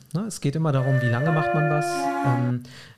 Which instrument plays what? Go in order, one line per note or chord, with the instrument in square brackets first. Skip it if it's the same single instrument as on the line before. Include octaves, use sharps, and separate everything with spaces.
[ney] D5
[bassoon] F4
[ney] C#4